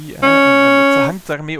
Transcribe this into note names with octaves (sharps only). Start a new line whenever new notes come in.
C#4